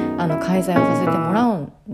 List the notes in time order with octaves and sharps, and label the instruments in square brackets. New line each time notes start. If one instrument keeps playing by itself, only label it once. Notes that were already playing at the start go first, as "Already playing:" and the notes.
Already playing: [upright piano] F#2 D#3 G#3 B3 F#4 [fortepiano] D#4
[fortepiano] E4
[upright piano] B1 A#2 G#3 D#4 [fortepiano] C#4
[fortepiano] E3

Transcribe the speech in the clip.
あの開催をさせてもらう